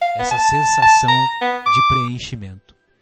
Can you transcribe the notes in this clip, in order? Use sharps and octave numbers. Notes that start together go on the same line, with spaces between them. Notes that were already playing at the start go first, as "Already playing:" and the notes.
F5
B3
A5
A5
A#5
B3
D6